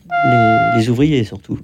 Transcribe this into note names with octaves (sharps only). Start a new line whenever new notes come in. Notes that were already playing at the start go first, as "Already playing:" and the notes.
F5